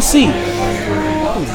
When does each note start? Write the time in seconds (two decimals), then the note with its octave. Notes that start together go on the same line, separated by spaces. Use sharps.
0.21 G2 F4
0.54 G#2
0.86 G2 D#4